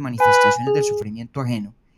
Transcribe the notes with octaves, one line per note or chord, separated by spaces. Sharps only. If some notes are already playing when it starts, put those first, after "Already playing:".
B4 G#5
G#5
G#4